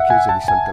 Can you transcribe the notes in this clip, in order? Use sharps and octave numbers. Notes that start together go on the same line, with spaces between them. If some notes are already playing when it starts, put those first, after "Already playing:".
Already playing: E5 F#5
G#5
A5
G#5